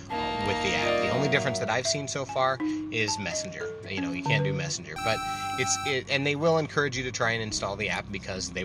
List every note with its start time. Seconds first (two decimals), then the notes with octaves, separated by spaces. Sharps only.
0.10 A#3 D#4 A5
0.82 F4 D5 D#5
1.13 F#3 E5
1.85 E5
2.29 G#5
2.60 D#4
3.08 A5
3.31 D#5
3.61 A4
3.98 C#4
4.26 D3
4.39 B4
4.96 G5 E6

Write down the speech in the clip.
uh, with the app. The only difference that I've seen so far is Messenger. You know, you can't do Messenger, but it's it, and they will encourage you to try and install the app because they